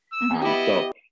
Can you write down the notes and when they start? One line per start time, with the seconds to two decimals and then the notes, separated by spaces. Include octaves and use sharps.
0.12 E6
0.42 B3 E4 G4 D#5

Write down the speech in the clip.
Mm-hmm. Um, so